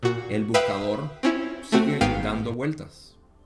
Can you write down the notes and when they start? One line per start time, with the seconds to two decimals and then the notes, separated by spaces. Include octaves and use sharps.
0.03 A#2 F#4
0.54 B4 E5 F5 G5 B5 D#6
1.23 C4 C#4 E4
1.72 A3 C4 F#4
2.01 G#1 G#2 B3 F5 G5 D#7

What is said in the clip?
el buscador sigue dando vueltas,